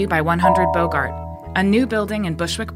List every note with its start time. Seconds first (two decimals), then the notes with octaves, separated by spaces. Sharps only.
0.43 D5 E5 F#5 A#5 B5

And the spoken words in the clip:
you by 100 Bogart, a new building in Bushwick,